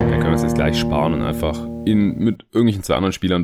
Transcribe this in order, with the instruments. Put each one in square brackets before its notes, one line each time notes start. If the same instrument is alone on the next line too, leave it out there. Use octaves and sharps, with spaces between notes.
[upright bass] D#2 [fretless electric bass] A#2